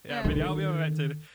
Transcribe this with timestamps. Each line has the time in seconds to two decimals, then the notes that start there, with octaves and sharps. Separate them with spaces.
0.24 D3 D#3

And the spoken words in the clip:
Ja, ja. Men jeg er jo ved at være vant til det.